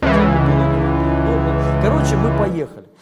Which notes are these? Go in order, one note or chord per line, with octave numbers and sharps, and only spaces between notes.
C#2 E3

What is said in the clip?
хотя ему было не, неудобно. Короче, мы поехали.